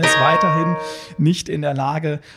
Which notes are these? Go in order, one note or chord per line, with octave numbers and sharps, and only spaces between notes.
D#4 A#4 C#5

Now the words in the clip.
ist weiterhin nicht in der Lage,